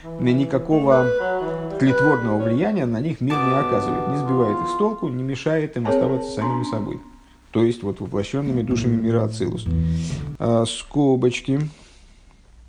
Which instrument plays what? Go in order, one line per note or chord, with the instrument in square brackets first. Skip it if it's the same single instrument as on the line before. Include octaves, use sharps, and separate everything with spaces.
[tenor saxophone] E3
A3
B4
F#3
E3
G3
B4
G3
C#4
[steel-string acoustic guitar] B2 B3 [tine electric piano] A5 D6
[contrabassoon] G1
[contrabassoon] E2 [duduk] F4
[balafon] C4 G#4 A#4 C#5 G#5 A5
B3 C#4 D4 A#5 C6
[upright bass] A#3
A2
E2
D3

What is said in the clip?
никакого тлетворного влияния на них мир не оказывает, не сбивает их с толку, не мешает им оставаться самими собой. То есть вот воплощенными душами мира Ацилус. А, скобочки.